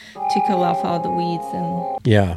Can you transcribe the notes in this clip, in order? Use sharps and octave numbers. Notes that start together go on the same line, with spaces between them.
G3 G#4
C#3 G4
G#3 C5
G#4
F3 A#4
C#3
C3